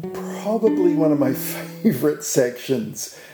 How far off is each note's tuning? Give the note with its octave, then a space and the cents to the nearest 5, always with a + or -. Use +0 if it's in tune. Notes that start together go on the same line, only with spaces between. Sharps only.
F#3 +10
D4 +15
E3 +25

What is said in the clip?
probably one of my favorite sections